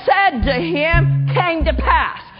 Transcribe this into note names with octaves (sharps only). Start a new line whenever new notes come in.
E3
C#3
B1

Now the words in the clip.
said to him came to pass.